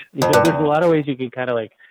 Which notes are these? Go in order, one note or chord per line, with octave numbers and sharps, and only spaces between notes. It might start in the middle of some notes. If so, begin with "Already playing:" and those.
F2
G2
E2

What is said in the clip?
You know, there's a lot of ways you can kind of like